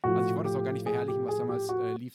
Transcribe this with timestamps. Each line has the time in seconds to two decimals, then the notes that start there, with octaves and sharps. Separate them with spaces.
0.04 A2 F3 F#4
0.45 G4
0.86 G#4
1.08 G4
1.29 G#4
1.49 G4
1.69 F#4